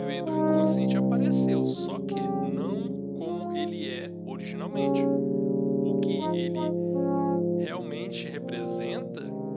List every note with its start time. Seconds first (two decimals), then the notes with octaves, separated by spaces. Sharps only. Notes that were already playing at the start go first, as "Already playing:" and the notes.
Already playing: C#2 C#3 F3
0.26 C2 C3 G3 D#4
1.73 F2 C#3 G3 F4
2.11 G4
3.22 G#2 F3 F4
4.71 D#2 C#3 G3 C#4
6.18 G#2 F3 D#4
6.56 D#4
6.93 C#4
7.67 C2 A#2 F3
8.41 C4
9.16 C#2 C3 D#3